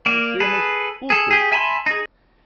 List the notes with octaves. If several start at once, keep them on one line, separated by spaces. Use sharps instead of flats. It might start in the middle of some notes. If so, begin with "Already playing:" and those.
A#3 D5 F5
G#4 A4 B4
G#4 A4
G4 G#4
E5 G#5 A5 B5 C6
D#4 G#4